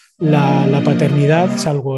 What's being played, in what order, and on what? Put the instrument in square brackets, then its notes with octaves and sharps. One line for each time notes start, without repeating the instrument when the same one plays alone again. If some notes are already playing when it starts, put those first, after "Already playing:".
[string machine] F3 A#3 D4 D#5
C3 G3 A#3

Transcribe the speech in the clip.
la, paternidad, salvo